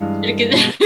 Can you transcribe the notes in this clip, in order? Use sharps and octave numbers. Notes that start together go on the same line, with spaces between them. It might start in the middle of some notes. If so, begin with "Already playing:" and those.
Already playing: G2 E3 G#3 F5
B2 G#3